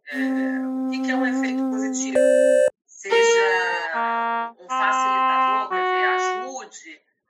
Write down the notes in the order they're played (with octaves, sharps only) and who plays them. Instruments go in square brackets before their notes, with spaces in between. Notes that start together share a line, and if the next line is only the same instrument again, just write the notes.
[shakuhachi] C4
[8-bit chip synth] C5 D5
[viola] A#4
A#5
[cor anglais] A#3
C4
F#4